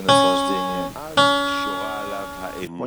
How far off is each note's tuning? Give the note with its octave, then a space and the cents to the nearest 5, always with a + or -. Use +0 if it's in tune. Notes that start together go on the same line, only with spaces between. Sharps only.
C#4 -5
C#4 +30